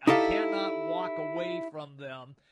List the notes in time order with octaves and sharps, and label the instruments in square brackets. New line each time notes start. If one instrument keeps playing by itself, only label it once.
[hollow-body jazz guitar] D#4 E4 G4 A4 F5